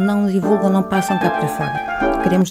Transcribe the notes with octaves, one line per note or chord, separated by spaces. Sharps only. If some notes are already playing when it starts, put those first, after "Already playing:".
Already playing: F5
A3 D4 G4
G5
A5
A3 D4 F4 G#5
G5
G#5
G5
F5
A3 C#4 E4 G4 G5
G#5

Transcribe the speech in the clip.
não divulgam, não passam cá para fora. Queremos